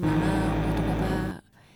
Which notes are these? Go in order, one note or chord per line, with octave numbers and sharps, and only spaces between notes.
A1 D#3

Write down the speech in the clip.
mamá o tu papá,